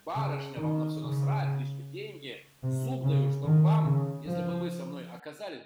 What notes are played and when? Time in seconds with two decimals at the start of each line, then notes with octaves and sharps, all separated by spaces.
0.16 C#3
0.57 D#3
0.98 C#3
2.62 C3
3.03 C#3
3.45 D#3
3.86 C#3
4.27 F3